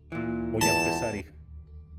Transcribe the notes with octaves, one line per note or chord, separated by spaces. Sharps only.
A#2 E3
E2 A5